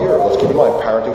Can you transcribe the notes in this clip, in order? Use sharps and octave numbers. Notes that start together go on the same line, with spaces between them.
D#5
F5
G4
G#4
G#4
A#4